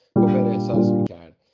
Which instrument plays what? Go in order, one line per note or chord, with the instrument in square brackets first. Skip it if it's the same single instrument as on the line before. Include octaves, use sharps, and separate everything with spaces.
[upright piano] A#2 G3 D4 F4
A#2 G3 D4 F4